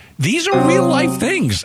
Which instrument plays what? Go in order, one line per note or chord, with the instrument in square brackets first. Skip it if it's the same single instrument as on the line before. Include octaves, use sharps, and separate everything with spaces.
[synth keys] C3 F#3 C4 D#6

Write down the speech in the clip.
These are real life things.